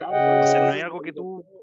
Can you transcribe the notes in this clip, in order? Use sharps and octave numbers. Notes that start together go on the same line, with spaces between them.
C#3 D#5 F#5 G5